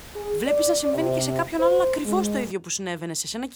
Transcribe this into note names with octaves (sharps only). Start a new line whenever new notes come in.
G#4
D5
C3
C5
G#3